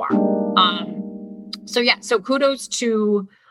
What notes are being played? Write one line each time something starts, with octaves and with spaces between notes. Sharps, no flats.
G3 G#3 A#3 D4 D#4 G4